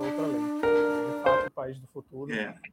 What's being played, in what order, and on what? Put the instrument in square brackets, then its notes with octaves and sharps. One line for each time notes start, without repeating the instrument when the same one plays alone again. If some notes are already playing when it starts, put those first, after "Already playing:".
Already playing: [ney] D4
D#4
[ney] D4 [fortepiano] A#4
[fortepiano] C5